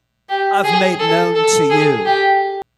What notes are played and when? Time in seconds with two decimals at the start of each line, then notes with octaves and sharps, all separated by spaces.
0.29 G4
0.64 G#4
1.00 A4
1.35 A4
1.70 G#4
2.05 G4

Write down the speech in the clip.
I've made known to you.